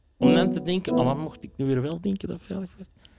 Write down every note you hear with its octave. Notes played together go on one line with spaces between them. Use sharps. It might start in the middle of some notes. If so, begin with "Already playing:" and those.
E2 E3 F#3 B3
A2 E3 B3 E4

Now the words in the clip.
Om dan te denken, aan wat mocht ik nu weer wel denken dat veilig was?